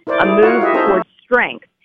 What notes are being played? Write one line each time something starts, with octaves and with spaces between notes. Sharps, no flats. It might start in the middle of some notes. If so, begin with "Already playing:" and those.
E4 A#4 C5 D5
E4 G#4
F4 F#4 A#4 C#5 F5 F#5
E4 F4 G4 D#5 E5
C#4 D#4 A4 C5 A#5
A3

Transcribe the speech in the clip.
a move towards strength